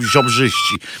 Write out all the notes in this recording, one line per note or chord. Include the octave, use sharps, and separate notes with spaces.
F#6
E6
D6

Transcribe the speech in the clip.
ziobrzyści